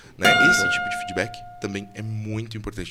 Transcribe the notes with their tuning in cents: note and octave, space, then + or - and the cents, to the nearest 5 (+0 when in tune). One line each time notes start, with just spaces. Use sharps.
F5 +30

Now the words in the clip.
Né? Esse Show. tipo de feedback também é muito importante.